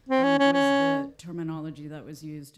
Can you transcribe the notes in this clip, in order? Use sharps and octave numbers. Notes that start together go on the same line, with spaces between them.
C4
C#4
C#4
C#4